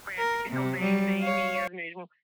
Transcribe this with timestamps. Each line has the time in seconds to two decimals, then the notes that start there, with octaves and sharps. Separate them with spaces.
0.18 A#4
0.50 C3
0.79 F#3 G3
1.20 C#5 F5